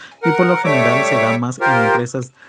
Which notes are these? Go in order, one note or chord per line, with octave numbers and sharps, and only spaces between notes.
A#4 F#5
G3 A3 C#5 E5 D6
F4 G4 A#4 C5